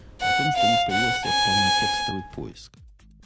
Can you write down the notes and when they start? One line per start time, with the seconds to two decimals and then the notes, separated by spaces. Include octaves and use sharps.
0.22 F#5
0.57 F5
0.92 F#5
1.26 G#5